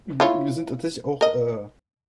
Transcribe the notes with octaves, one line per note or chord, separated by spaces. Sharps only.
E4 F4 C#5
A#4 D#5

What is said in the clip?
wir sind tatsächlich auch äh,